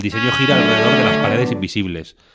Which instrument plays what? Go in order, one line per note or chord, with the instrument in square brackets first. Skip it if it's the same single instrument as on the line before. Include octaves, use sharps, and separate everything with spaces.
[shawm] C#4
[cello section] D3 F#3 D4 [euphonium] A3
[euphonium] B3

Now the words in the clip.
diseño gira alrededor de las paredes invisibles.